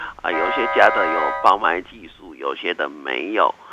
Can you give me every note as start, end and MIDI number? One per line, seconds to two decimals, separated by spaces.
0.32 1.54 73
0.32 1.54 75
0.32 1.54 77
0.32 1.54 79
0.32 1.54 83
0.32 1.54 87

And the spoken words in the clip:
啊，有些加的有包埋技术，有些的没有，